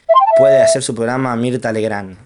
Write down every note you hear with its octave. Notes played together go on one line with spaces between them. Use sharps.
E5
C6
G5
A5
E5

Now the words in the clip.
puede hacer su programa Mirta Legrand?